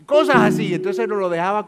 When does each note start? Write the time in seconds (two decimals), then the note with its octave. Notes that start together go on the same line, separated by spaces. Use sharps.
0.14 F#4
0.34 D#3 F#3 A#3 D#4 F#4